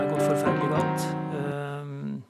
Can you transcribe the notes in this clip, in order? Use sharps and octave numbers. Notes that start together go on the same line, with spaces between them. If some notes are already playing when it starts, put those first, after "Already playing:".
Already playing: D3 G3 D4
D3 G3 D4
D#3 F#3 C4 C6
C6
D#3 F#3 C4 A#5